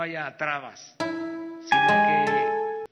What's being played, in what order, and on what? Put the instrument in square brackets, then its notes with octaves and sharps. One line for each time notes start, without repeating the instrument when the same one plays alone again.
[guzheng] E4
[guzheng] G4 [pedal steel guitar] G#5
[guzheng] G#3
A4